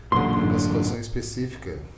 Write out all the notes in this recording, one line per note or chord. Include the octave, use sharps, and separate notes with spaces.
A1 F#2 A#2 D3 C6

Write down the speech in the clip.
por uma situação específica.